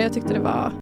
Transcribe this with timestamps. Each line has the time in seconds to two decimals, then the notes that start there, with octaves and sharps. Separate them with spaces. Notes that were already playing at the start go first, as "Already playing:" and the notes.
Already playing: F#2 D3 G3 A#3
0.25 G2 D#3 G#3 B3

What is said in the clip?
Jag tyckte det var